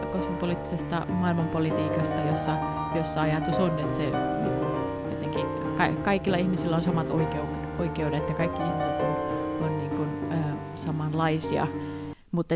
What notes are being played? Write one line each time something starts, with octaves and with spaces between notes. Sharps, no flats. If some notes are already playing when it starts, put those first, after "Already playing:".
Already playing: D2 A#4 D5
D3 A#4 D5
D2
D3
G2
D#3
G2 C5 D#5
C5 D#5
D#3
D5 F#5
D#2 D#5 G5
G5 A#5
D3 A#5 D6
A#5 D6
D#2 D#5 G5
D3
F#5
C2 C5 D#5
C3 D#3
C2 D5 F#5
C3 D#3
C5
F#2 A#4 D5
D#3
A#4
F#2 A4 C5
D#3
D2
C3 D#3
D2
C3 D#3
D#2 A#4
D3
D#2 A4
A#4
D3
A4 C5
F#2 C5 D#5
G5
D5 F#5
D#3
D5 F#5
F#2 A4 C5
D#3
G2 A#4
D3
G2
D3
F#2
D3
F#2 A#4
D3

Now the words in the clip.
kosmopoliittisesta maailmanpolitiikasta, jossa, jossa ajatus on, että se niin kuin, jotenkin ka- kaikilla ihmisillä on samat oikeu- oikeudet ja kaikki ihmiset on, on niin kuin, ö, samanlaisia. mutta